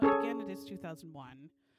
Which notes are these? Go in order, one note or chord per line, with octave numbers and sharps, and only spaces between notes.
C#4 G#4 A4 C#5